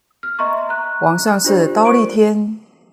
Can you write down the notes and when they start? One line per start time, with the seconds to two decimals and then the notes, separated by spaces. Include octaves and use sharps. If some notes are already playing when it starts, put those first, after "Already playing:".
0.23 F6
0.39 D#5 E5 A#5 C6 C#6
0.69 A#5 F#6
1.44 D4 F4 G4 C5 D5
1.85 A#4 C5 C#6 D7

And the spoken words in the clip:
往上是刀利天，